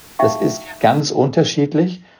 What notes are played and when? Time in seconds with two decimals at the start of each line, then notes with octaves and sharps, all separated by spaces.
0.19 D#4 E5 F5 G5 A5 C#6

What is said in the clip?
das ist ganz unterschiedlich